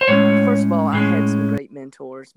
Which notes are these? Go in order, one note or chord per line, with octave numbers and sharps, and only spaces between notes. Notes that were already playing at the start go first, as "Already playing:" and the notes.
C5
A2 G#3 C#4 C#5
A2 G#3 C#4